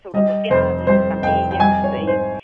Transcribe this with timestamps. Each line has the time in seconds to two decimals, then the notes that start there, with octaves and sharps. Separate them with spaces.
0.14 G3 D#5
0.50 F1 C5
0.87 G3 C5
1.22 F1 G5
1.51 G5
1.59 G3 G#5
1.84 C#5
1.96 G#2
2.07 C5